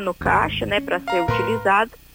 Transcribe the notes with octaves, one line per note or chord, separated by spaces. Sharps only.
G#1 D2
C#4
F5 A#5
A2 A#4 B4 C6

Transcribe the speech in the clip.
no caixa, né, para ser utilizado,